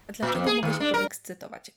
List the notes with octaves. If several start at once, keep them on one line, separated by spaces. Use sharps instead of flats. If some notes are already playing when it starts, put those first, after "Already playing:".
A#2
F2
G#4
D#2
D4
A#4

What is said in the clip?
A dlaczego mogę się podekscytować?